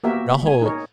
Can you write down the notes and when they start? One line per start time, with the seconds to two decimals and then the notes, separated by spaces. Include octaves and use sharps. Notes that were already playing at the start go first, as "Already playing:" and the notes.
0.04 A#3 B3 F#4 G4 A#4 E5
0.42 G#3 G#5
0.62 D#4 A#4 C#5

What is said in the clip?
然后。